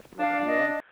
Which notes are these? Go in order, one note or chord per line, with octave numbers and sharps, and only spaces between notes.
D4 F5
D#5